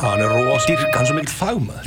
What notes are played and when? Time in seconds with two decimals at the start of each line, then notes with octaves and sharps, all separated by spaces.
0.03 D#5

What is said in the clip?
Hann er rosa, hann er svo mikill fagmaður.